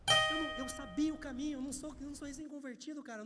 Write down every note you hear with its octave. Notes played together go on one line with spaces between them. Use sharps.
D#5 G5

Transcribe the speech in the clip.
Eu, não, eu sabia o caminho, eu não sou, eu não sou recém-convertido, cara, eu